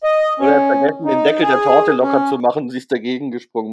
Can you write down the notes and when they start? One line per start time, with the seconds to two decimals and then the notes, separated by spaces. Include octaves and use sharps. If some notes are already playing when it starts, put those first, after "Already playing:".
0.03 D#5
0.40 C#4
1.05 D#4
1.42 G#4
2.02 C#4